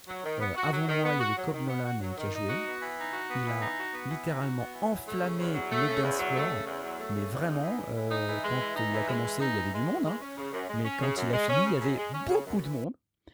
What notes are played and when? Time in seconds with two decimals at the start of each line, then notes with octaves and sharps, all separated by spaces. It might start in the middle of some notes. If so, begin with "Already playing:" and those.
0.08 F#3
0.24 D#3
0.40 B3
0.56 F#4
0.73 F#3
0.89 D#3
1.04 B3
1.20 F#4
1.37 F#3
1.53 D#3
1.68 B3
1.84 F#4
2.01 F#3
2.17 D#3
2.33 D#4
2.49 F#4
2.66 B3
2.82 E3
2.98 D#4
3.13 F#4
3.30 B3
3.46 E3
3.61 D#4
3.78 F#4
3.93 B3
4.09 E3
4.26 D#4
4.41 F#4
4.58 B3
4.74 E3
4.90 F#3
5.06 A3
5.22 C#3
5.38 E2
5.54 F#3
5.71 A3
5.87 C#3
6.02 E2
6.19 F#3
6.35 A3
6.51 C#3
6.67 E2
6.83 F#3
6.99 A3
7.15 C#3
7.32 E2
7.47 D#4
7.63 E3
7.80 G#3
7.95 E3
8.11 D#4
8.28 E3
8.44 G#3
8.59 E3
8.76 D#4
8.92 E3
9.08 G#3
9.24 E3
9.40 D#4
9.56 E3
9.73 G#3
9.88 E3
10.05 G#3
10.21 C#4
10.37 C#3
10.52 F#2
10.69 G#3
10.85 C#4
11.01 C#3
11.16 F#2
11.33 G#3
11.49 C#4
11.66 C#3
11.81 F#2
11.97 G#3
12.13 C#4
12.29 C#3
12.45 F#2
12.62 E3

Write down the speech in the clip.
Euh, avant moi, il y avait Cobb Nolan euh, qui a joué. Il a littéralement enflammé le dance floor. Mais vraiment, euh, quand il a commencé, il y avait du monde. Hein. mais quand il a fini, il y avait beaucoup de monde.